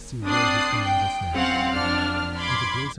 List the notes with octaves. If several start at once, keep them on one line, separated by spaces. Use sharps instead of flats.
C4 D4 D#6 F#6 C7
G5
E2 F#3 C4 C#4 F5 F#5
F2 D4 F6
B5 C6 D6 G#6